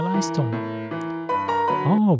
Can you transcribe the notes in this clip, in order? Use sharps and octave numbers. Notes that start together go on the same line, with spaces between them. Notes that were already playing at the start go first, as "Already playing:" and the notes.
Already playing: A#4 A#5
E3
A2
E3
G2 B4 B5
A#4 A#5
D3 F#3 B4 B5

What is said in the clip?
Leistung. Oh,